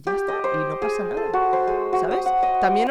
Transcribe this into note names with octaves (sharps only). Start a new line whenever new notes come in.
G4
D#5
C5
G#4
A4
F#4
C5
G#3
F#4
D#6
F#5
D#5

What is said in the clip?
ya está, y no pasa nada, ¿sabes? También